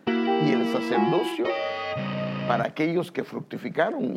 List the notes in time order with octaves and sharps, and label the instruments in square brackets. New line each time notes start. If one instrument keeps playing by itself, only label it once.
[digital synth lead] A#3 [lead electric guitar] E4 [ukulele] F#4
[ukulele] G4
F4 F#4 G#5
[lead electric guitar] A4 G5 [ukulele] A#4 C#5 [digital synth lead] D#5
[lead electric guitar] C#3 G3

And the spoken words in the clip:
y el sacerdocio para aquellos que fructificaron.